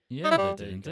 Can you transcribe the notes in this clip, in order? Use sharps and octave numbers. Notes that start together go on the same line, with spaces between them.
D#4
E4
G3